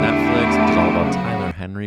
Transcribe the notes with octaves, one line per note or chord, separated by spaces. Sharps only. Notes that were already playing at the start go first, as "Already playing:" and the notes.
Already playing: E2 D3 A3 E4 G4
C#3 F#3 B3 F#4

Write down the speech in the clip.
Netflix, which is all about Tyler Henry